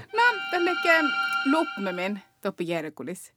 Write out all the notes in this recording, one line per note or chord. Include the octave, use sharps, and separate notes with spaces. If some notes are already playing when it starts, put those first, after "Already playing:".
G5 F6